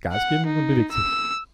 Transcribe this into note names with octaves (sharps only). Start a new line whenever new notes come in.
F#5
D#4
E6